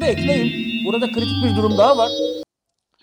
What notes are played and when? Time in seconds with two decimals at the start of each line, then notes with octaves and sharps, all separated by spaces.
0.01 F2 D#3 A3 E5
0.18 D#3 F3 A3 C4 D#4 F4
0.44 A3 A#3
1.18 G2 C#4 D4 G5 G#5
1.71 D#4 A#4 B4 C#5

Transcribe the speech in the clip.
da ekleyeyim. Burada kritik bir durum daha var.